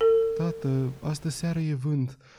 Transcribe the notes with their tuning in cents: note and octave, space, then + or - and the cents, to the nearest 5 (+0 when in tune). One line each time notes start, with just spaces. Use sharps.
A4 +45